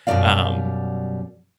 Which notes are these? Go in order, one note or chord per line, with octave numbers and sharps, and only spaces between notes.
F#2 B2 G3 A3 D5 F5